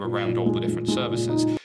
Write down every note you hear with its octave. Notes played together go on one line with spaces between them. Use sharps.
A#2
A#2
G#3
G#3
G#3
A#2
D#4